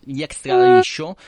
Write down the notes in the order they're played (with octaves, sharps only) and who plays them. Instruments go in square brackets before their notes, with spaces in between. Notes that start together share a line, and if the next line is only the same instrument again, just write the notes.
[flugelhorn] F#4